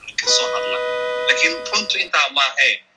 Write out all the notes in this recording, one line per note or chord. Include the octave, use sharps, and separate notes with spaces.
B4 D#5